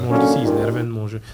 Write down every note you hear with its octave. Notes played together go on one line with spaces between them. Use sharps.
D3 F#3 A#3 C#4
D#2 A#2 D#3